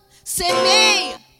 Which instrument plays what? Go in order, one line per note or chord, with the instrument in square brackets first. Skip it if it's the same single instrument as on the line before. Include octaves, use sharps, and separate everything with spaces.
[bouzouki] A#3 E4 F#4 C5